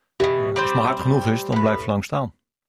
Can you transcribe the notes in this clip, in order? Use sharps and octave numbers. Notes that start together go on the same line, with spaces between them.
B2 E3 G4
G3 C4 C5
A2 B4